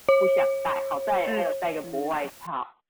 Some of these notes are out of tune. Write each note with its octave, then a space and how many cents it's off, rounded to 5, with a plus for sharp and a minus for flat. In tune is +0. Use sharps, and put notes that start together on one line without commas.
C#5 -35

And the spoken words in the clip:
不想带，好在还有带个薄外套。